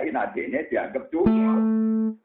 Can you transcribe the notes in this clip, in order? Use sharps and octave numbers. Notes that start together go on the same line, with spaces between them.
A3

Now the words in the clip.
i nadine dianggap cukup.